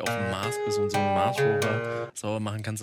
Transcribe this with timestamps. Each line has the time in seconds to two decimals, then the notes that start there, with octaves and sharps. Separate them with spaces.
0.06 A#2
0.43 G#4
0.94 G3
1.38 C#3
1.62 A#2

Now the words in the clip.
auf dem Mars bist und so einen Mars Rover sauber machen kannst.